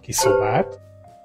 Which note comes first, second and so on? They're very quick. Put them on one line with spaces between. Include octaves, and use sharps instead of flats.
A5 C5 G4 B4